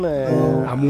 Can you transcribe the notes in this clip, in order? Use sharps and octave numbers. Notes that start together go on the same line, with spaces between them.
C3 D#3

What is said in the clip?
Eh, Amb